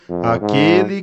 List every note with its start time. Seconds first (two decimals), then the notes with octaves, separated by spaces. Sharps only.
0.09 F2
0.41 G#2